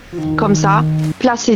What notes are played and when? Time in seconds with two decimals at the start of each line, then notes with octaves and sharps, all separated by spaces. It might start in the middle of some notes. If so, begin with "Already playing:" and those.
0.13 F3
0.18 D#3